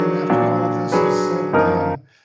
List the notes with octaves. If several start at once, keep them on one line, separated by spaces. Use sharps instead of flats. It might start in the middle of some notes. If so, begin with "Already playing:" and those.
Already playing: D#3 F#3 D4 G#4
A#2 F#3 D4
F#3 D4 G#4 B4
F#2 F3 A#3 D#4 A#4